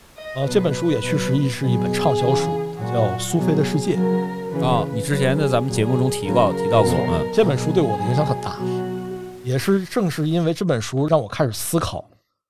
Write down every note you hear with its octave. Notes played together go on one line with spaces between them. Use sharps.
D#5
B2 F#3 B4
B2 F#3
B2 F#3 G#4
C#3 E3
A#2 F#3 F#4
B2 F#3 G#4
C#3 F#3 A#4
C#3 E3 B4
C#3 F#3 B4
G#4
A#2 F#3 G#4
C#3 F#3 A#4
B2 F#3
B2 F#3 G#4
B2 F#3
B2 F#3 F#4